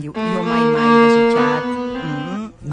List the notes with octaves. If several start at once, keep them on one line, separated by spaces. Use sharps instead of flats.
A3
A#3
A#3
B3
B3
C4